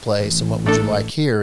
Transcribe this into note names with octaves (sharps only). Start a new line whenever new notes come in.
A1
A3 D4 A4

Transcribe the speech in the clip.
place and what would you like here?